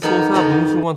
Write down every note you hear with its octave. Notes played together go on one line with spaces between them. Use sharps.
F2 D#3 B3 D#4 G4
F2 D#3 B3 D#4 G4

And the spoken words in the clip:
소사, 문승원,